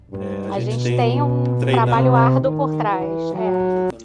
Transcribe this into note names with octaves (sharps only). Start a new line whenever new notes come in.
G2
B2
C3
D#3
E3
F#3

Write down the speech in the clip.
É, a, a, gente, gente tem, tem, um treinar, trabalho né? árduo por trás. É. Exatamente.